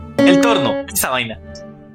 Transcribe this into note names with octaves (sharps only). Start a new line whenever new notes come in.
C#4